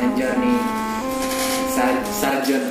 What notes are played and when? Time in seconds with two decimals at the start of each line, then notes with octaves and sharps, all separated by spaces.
0.01 A3
0.10 G#3
0.26 G#3
0.35 A3
1.02 C4
2.02 G#3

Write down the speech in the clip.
and journey Sar Sarjon